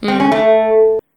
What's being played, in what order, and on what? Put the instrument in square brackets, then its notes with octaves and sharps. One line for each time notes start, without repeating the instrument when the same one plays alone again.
[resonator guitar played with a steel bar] C4
C#4
A3